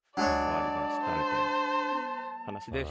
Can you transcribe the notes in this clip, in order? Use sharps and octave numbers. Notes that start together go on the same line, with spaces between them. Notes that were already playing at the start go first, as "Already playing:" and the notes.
F#3 G#3 D4 C#5 D5 A5
C5